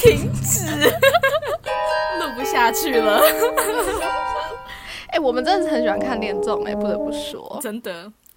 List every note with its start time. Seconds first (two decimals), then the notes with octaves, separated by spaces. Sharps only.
0.05 G2 C3 G#3
1.66 C5 D5 D#5 G#5 B5
1.89 A#5 G6 G#6
2.40 G4 A4 G#5
2.93 D#4 A4 D#5 G5
3.65 D#4
4.01 C5 G5 A#5 B5 F6
5.25 D#4
5.93 G2
6.28 G#4
6.66 G#3
6.98 D4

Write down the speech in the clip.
停止，录不下去了，哎、我们真的是很喜欢看恋综，哎，不得不说，真的。